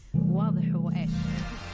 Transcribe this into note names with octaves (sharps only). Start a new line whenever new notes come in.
C3 E3 G3 A3